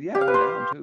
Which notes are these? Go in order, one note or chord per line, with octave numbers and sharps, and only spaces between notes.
G4
F5
B4
C5